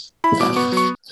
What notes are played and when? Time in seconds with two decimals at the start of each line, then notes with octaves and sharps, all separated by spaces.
0.24 E4 B5
0.40 B2 D6
0.56 B3 C#6
0.72 F#3 C#6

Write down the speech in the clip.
uh,